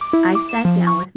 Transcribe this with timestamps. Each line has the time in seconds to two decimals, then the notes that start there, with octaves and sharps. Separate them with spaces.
0.01 D6
0.13 E4
0.35 D6
0.49 E7
0.65 F3
0.87 C#6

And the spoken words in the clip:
I sat down with